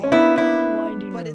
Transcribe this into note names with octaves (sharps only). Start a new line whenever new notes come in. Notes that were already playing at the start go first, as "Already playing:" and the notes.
C#4
B3 D4 E4
E4